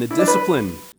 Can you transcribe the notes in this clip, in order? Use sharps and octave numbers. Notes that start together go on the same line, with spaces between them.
E4
D4
B4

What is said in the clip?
the discipline